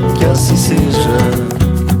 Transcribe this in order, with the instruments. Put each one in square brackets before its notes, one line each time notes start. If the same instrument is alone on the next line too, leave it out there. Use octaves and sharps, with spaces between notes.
[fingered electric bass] C#2 [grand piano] A4
[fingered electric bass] B2 F#3
[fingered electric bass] C#2 [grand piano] A4